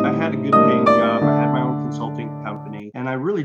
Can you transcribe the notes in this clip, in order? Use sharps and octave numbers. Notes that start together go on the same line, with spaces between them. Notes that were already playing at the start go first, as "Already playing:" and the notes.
Already playing: A2 G3 C4 D#4 D#5 D#6
A2 G3 A#3 D4 D#5 D#6
D5 D6
D3 A3 D4